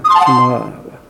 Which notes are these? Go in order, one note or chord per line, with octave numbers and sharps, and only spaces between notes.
D#6
C6
A5
F#5
C6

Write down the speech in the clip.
svona